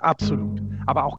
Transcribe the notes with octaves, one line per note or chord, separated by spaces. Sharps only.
G1 G#3